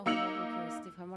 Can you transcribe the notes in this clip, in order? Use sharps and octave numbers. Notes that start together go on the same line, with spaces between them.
A#3 D#4 E6 C#7 F7 F#7